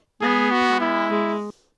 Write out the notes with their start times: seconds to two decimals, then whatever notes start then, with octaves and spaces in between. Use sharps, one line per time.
0.21 B3 G#4
0.51 F#4
0.81 E4
1.10 G#3